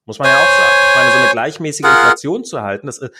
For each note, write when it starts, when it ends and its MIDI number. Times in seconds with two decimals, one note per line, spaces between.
0.24 1.31 72
0.24 1.31 73
0.24 1.31 80
1.84 2.12 65
1.84 2.12 68
1.84 2.12 70
1.84 2.12 78